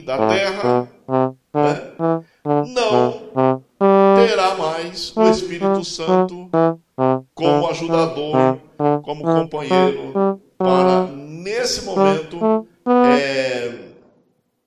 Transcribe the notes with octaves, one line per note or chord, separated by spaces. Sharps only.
A2
B2
C3
D3
E3
D3
B2
C3
G3
A3
G3
F#3
E3
C3
D3
E3
C3
D3
E3
F#3
G3
F#3
G3
A3
B3